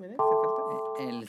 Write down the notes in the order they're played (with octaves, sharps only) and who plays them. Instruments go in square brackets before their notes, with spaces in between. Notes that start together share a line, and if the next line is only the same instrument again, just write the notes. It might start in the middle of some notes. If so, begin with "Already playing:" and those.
[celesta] A4 E5 G5 A5 C6 D6